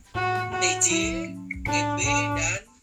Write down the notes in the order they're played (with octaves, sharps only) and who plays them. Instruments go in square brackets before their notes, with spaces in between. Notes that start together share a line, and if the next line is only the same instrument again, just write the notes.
[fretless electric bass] A2 [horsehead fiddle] F#4
[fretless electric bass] A2 [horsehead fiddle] F#4
[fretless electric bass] F#3 [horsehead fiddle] E4
[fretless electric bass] C#4
[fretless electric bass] A2 [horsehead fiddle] D4
[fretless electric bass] A2 [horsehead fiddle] D4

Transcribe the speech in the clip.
TJ, MB dan